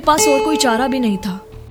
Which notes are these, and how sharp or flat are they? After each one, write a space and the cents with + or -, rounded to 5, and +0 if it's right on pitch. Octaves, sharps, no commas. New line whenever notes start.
A4 -30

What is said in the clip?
पास और कोई चारा भी नहीं था।